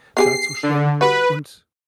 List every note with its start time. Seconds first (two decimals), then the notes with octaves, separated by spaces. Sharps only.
0.17 B3 G4 G#4 C7
0.63 D3
1.01 G3 F#4 B4